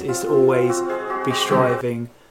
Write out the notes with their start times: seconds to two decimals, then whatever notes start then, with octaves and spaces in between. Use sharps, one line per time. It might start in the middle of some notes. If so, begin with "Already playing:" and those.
Already playing: F#3
0.08 C4 F4
0.29 C4
0.49 C4 F4
0.69 C4 F#4
0.89 G#3 G#4
1.10 C4 F#4
1.30 G#3 F#4
1.50 C4 F#4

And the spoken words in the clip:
Mm. Is to always be striving